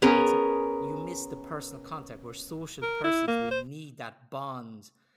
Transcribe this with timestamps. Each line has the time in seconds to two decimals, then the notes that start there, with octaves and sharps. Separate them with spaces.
0.02 B3 C#4 G#4 A#4
2.82 A#4
3.04 E4
3.28 A#3
3.51 C5